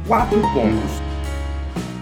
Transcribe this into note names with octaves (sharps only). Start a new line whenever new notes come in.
G5
G#4
A#5
A2
D2